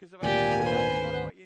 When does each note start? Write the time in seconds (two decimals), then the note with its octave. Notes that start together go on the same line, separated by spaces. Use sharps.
0.23 G#1 D2 A#2 D3 G4 D5 G#5
0.62 B4 C5